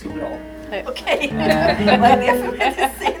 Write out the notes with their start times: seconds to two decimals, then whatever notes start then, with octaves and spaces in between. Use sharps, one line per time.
0.10 D#4
1.30 D2
1.46 D#2
1.79 G#3
2.02 B3